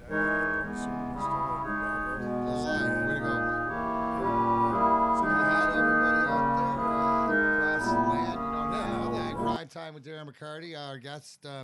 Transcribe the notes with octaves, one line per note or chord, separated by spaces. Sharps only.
E3 G#3 D#4 A#4 C#5
E3 G#3 B3
C#3 G3 C#4 E4 G#4
G#3 D#4 G#4 C#5
B2 G#3 B3
A#2 G#3 D#4
A#2 A#3 D#4 G#4
E3 A#3 E4 G4 C#5
A#2 G3 C#4 G4 B4
G3 A#3 E4 G#4
E3 G#3 D#4 G#4
A#3 D#4 G#4
C#3 G3 A#3 C#4
A#3 E4 G#4 B4
G#3 D#4 A#4
A#2 G3 B3 E4
A#3 C#4 G#4
A#2 G#3 C#4
A#2 G3 A#3 E4